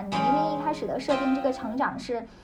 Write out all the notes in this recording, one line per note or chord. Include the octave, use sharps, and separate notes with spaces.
E3 G#3 C#4 F5 G5 B5
C4 F4 D#5 E5 G5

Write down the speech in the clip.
你明明一开始的设定这个成长是。